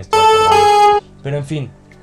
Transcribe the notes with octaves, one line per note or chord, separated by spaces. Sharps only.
A4
G#4